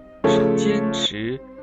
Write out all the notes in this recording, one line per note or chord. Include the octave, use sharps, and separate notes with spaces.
C#3 F3 A3 A4 C#5